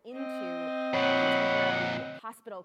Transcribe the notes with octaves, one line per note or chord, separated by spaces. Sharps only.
C4 D#5
F2 A#2 C#5 F#5 B5